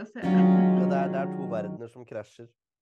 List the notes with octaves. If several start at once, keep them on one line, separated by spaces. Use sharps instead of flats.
D#3 F#3 G#3 C#4 D4 F4